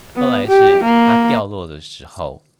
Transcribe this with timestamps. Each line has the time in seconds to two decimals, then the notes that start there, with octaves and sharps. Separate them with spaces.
0.16 B3
0.48 G4
0.85 A#3